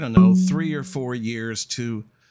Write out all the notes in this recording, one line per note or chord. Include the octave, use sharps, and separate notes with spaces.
F#3